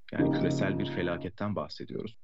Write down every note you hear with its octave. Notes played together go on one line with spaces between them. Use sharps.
C#3 F3 A#3 D#4 G4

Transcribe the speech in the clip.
Yani küresel bir felaketten bahsediyoruz.